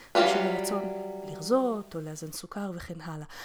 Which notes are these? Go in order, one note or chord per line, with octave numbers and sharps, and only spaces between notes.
E3 F#3 G3 F4 B4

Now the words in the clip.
מאשר הרצון לרזות או לאזן סוכר וכן הלאה.